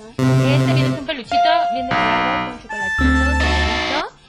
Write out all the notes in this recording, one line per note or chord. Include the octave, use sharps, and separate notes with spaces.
C3
F5
B1
A5
D2 C4 E6
D#4 F#4 E6